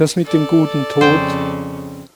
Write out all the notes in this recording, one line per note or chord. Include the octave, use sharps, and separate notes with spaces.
A4 D5
F2 C#3 C5 G5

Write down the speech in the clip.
das mit dem guten Tod,